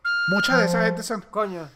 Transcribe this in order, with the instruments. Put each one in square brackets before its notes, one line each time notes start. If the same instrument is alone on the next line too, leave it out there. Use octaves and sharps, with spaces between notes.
[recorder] F6
[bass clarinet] F3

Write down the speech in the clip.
Muchas de esas gente son, Coño.